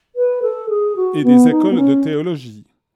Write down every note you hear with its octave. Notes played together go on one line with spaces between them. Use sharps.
B4
A4
G#4
F#4
B3
D#4
B3
C#4